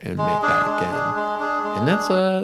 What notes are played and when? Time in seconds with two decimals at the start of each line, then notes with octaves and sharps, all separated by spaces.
0.18 G#3
0.43 D4 G#4
0.67 G#3
0.91 D4 G#4
1.16 G#3
1.40 D4 G#4
1.64 G#3
1.89 D4 G#4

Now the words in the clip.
and make that again. And that's a